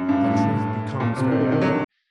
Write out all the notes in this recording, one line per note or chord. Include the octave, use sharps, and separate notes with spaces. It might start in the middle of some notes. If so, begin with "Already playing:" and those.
Already playing: F#2
G2
A2
A#2
C3
D#3
D3
D#3
F#3